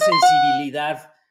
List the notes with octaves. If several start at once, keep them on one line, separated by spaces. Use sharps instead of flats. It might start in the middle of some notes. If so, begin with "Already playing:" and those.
D#5
C6
F#5